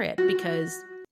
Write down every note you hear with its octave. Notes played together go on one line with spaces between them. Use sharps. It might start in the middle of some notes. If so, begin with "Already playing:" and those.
F#4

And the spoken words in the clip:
it because